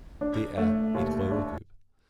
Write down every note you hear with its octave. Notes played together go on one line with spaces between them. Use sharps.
D4
A3
D#2
D4